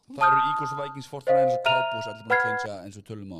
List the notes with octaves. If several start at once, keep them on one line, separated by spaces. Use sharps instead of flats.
A5 D#6 F6 G6
C5 D#5 F5
E5 A#5 F6 D#7 F7
B4 F#5 B5 F6 G#6 C7